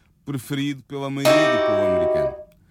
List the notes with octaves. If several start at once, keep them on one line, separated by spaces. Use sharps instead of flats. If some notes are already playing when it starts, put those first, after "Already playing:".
D#4 E4 F#4 G4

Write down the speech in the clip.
preferido pela maioria do povo americano.